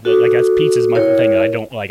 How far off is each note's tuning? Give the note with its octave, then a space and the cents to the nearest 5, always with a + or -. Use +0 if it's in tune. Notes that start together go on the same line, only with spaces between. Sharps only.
F#4 -5 A4 +0
E4 +0 A#4 +0 C#5 +0